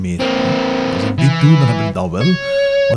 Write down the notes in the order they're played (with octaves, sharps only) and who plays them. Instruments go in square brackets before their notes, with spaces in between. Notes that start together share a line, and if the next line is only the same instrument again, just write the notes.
[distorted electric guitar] A#3 C4
E3
C#5